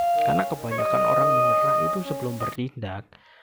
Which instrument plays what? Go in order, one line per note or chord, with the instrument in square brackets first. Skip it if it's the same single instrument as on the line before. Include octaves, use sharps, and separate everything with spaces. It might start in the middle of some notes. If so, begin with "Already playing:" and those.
Already playing: [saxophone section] F5
D#3
C#4
D#3
C#5
G3 D#5
G3
D#3
C#4
G3
C#4
C#4
C#4
D#5